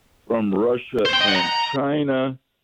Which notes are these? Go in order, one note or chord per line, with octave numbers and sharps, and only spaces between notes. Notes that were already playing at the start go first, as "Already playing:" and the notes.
C5
G5
D#5
F#5
A#5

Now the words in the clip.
from Russia and China,